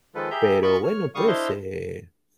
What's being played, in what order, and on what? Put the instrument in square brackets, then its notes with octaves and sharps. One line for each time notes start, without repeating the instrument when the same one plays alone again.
[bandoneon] D#3 F3 G#3 F4 A4 B4
G4 G#4 E5 A#5 G6
F4 D#5 B5 C#6
C#5 F6
D3 G3 F5 C#6 D#6
D4 E4 C5 D#5 F5 C6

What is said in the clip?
pero bueno, pues eh,